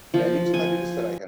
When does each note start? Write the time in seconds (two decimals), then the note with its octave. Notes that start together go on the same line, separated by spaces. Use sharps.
0.14 F3
0.54 G#5